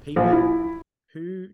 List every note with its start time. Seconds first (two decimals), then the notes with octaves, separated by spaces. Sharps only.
0.16 A#1
0.32 E4